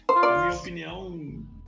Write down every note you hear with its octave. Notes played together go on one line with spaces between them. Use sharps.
C5
F4
D5